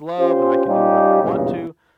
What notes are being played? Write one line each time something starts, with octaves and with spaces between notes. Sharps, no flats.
C#4 F4 G4 C5
G3 C#4 D#4 F4 G4
B1 E2 G2 A#2 C#3